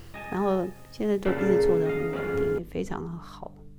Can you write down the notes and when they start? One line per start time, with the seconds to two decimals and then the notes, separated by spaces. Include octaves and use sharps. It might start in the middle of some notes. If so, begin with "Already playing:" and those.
0.14 D#5 G#5 A5
1.25 A#2 C#3 A4
1.38 F4 A4 F5
1.85 D#5 F5
2.13 F2 G#3 C#4 F4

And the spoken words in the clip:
然后现在都一直做的很稳定，也非常好。